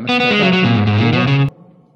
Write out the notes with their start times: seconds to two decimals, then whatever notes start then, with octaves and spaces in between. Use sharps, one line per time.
0.09 B3
0.20 B3
0.31 G#3
0.42 F#3
0.53 F#3
0.64 A#2
0.75 G#2
0.87 G#2
0.98 A#2
1.13 B2
1.27 C#3